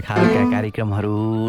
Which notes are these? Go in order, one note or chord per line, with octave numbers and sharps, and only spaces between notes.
F3
A3
B3